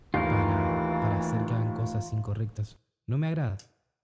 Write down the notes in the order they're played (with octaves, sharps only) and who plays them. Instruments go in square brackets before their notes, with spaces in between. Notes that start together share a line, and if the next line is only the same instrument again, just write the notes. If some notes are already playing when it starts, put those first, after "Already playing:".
[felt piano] D#2 F5 [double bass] E3 [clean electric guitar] A3 D#4 [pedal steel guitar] F4 A#4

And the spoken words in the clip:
para, para hacer que hagan cosas incorrectas, no me agrada.